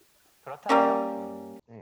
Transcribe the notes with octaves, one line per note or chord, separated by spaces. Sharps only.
G3 A#3 C#4